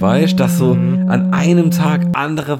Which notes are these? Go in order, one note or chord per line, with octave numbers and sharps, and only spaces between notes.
F#3
F3
E3
F3
F#3
F3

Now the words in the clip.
weißt dass so an einem Tag andere